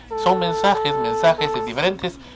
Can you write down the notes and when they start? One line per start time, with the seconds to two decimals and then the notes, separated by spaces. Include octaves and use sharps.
0.11 A4
0.74 A4
1.38 A4